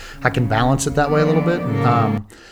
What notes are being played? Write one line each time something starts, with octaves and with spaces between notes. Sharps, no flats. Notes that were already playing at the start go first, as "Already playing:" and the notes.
C#3
D3 D#3 F3 A#3 B3 D5
C#3 F#3 A#3 A4